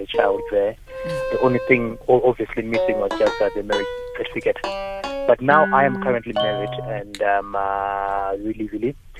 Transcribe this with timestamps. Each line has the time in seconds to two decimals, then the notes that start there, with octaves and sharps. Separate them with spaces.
0.14 A#4
0.93 C5
2.74 F#3
3.11 E4
3.26 A#4
3.72 B4
4.64 G3
5.04 C#4
5.51 G3 F#6 G#6
6.36 C3 D#5 F#5 C#6 G7